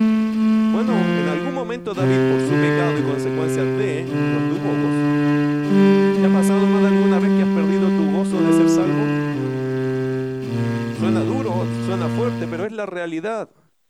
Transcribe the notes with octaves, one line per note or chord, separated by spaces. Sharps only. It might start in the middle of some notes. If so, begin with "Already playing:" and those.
Already playing: A3
A3
F3
C3
D3
C3
D3
D3
G3
G3
G3
E3
D3
C3
A#2
A2
A#2